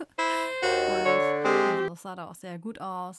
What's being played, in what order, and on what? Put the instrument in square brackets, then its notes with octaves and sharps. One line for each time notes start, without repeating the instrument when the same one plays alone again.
[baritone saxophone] E4 [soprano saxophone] C5
[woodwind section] D#2 [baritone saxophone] F#4
[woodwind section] D3 [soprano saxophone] C#5
[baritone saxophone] G#3 [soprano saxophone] C4 [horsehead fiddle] G4